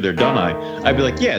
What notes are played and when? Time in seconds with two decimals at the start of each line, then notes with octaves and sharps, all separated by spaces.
0.17 D#3 A3 D#4
0.79 D#2 C4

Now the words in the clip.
they're Dunai?" I'd be like, "Yeah,